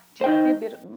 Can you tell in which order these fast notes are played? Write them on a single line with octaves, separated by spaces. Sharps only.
C5 G5 D#4 D5 D#5